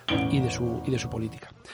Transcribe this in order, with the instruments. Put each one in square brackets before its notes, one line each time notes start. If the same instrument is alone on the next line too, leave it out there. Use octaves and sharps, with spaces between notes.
[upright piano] E1 A1 D7 G7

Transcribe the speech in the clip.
y de su, y de su política.